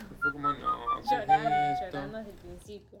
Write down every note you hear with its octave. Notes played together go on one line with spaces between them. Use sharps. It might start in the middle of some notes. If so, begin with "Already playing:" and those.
F6
E6
D#6
D6
G#5
G5
F5
F#5